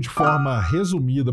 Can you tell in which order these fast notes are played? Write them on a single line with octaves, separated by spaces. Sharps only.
D6 F#5 F6 D#6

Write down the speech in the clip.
de forma resumida